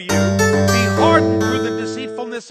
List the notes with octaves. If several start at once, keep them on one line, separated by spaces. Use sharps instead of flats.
G2 A#4 A#5
A4 A5
G2
G4 G5
A2
A3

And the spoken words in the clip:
you be hardened through the deceitfulness